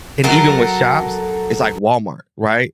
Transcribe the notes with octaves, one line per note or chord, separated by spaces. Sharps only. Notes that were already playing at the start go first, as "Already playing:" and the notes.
F#3 A4 A#4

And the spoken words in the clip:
and even with shops, is like Walmart, right?